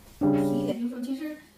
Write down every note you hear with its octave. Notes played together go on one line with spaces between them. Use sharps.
C#3 G3 C#4 D4